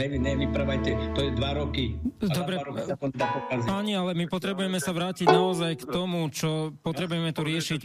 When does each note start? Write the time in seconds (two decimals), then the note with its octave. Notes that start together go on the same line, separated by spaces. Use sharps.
0.14 D#2 A3 E4
3.20 A#3 B3 B4 C#5 G#5
5.27 F#4 A4